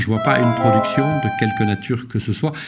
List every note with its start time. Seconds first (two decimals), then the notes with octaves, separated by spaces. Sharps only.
0.16 E5
0.24 G#3 F5
0.42 E4
0.59 C4 E5
0.78 G#3
0.95 G#3 G5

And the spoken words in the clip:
Je ne vois pas une production de quelque nature que ce soit